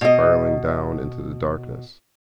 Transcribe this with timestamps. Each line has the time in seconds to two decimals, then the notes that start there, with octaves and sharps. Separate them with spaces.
0.01 B2 D#5